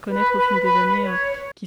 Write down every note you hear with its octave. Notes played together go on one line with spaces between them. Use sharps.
B4
B4
B4
C#5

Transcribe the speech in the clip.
connaître au film des années euh, qui